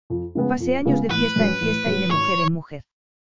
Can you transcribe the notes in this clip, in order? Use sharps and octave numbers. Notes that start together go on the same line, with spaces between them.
F2
C#3 G#3 B3
F2
C#3 G#3 B3
A1 B4
G#2 F#3 C#4
A1
G#2 F#3 C#4
G#1 C#5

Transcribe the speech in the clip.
Pasé años de fiesta en fiesta y de mujer en mujer.